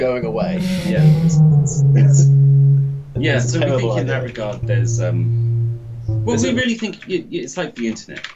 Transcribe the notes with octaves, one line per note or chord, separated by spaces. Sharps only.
F3
F#3
F#3
F3
D#3
E3
D#3
D3
C3
C#3
B2
A#2
A2